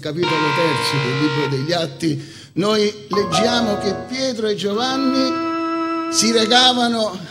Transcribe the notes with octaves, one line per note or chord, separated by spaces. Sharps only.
A#4 C5
E2 A#2 C#5 C6
E5 F#5 D#6
E4 E6